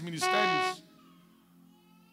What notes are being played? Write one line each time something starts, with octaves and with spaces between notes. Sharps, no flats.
F#4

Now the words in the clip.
ministérios